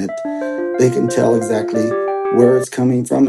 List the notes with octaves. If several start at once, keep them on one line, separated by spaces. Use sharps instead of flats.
E5
D4
C5
F4
F5
F4
C5
F4
F5
F4
D5
G4
G5
G4
D5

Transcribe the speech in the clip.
it, they can tell exactly where it's coming from.